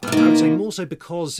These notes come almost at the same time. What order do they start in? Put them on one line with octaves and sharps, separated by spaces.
B3 C3 D#3 A#3